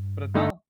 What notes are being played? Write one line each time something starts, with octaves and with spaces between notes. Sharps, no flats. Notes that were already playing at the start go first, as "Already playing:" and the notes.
Already playing: G2
D3 A3 D#4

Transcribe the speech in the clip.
para tal.